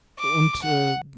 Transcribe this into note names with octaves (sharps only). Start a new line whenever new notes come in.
D6
F#5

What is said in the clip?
und äh,